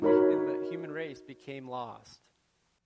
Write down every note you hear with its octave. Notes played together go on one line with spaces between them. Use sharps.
D#4 F#4 A#4 C#5 B5